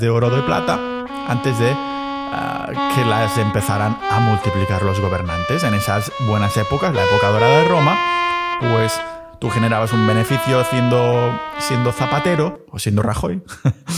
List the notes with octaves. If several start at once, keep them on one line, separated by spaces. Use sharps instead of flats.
B3
C#4
C#4
C#4
G4
C5
D5
C#5
B4
A#4
F4
E4
F4
F#4
E4
D#4
D4
D4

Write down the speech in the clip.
de oro o de plata antes de ah, que las empezaran a multiplicar los gobernantes. En esas buenas épocas, la época dorada de Roma, pues tú generabas un beneficio siendo, siendo zapatero o siendo Rajoy.